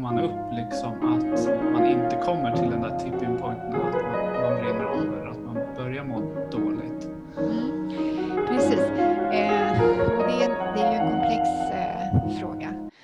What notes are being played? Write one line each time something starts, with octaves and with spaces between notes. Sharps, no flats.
G#2 F3 F4
C#4
D#4
A#2 F3 C#4
C#4
D#4
F4
F2 C#3 F3
F#4
F#2 C#3 F3 G#4
B4
D#5
D#5
C#5
B4
G#4
G#2 D#3 D#4
C#4
F#2 D#3 D#4
C#4
D#4
D#4
F#2 D#3 C#4
D#4
F#4
G#4
G#2 F3 C#4
C#4
F4
F#4
G#4
F#2 F3 A#4
C#5
D#5
C#5
F#5
F5
F2 D#3 F#5
F5
F5
F#5
G#2 F3